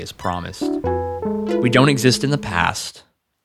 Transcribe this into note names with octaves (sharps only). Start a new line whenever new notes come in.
B5 A6
D4 E4 F#4
F2 F#4 B4 G#5
G#3 A4
E4 F4 B4